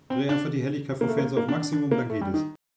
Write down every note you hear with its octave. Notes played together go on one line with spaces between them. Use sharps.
C4
D4
A#3
A3
A#3
A#3
D4
D4
D4
A#3
A3
G3
D#3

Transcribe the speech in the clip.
Dreh einfach die Helligkeit vom Fernseher auf Maximum, dann geht es.